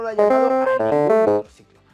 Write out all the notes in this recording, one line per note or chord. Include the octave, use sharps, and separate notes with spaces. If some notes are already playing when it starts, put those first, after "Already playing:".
G#3
C4
C4
C5
A2
D3
A3
G#2